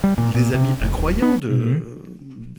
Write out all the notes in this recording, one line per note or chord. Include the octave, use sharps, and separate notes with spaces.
G3
A#2
A#2
C3
F1
D1
B3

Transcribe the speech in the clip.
les amis incroyants de mhm.